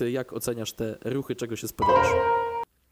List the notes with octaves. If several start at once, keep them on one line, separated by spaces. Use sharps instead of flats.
B5
C5
A#4